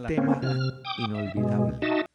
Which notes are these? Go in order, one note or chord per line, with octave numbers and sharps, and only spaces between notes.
A#3 C4 C#4
C3 F6
G5 D6 D#6
E5
B2 G#3
D#4 F#4 D#5 E5 A5